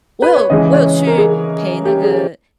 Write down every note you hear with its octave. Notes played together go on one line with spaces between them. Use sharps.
B4
C#5
C#3 E3 G#3 D#5
C#5
A#4
G#4
G4
G#4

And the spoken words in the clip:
我有我有去陪那个。